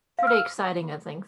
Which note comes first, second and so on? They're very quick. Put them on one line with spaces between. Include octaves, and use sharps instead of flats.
F5 E6 F6